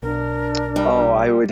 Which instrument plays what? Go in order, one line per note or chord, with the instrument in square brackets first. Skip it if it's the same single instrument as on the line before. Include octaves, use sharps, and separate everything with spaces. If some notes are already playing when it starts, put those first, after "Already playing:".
[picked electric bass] B1 [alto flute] D4 [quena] A#4
[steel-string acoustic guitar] G3